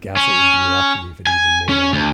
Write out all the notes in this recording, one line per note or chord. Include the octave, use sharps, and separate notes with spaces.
C#4
G#5
C#4
D2